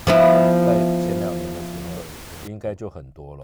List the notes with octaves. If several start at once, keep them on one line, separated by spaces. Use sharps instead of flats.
F3 B3 E4